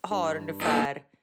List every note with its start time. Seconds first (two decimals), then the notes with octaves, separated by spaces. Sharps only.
0.10 G2
0.61 E2 A#2 D#4 A4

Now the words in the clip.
har ungefär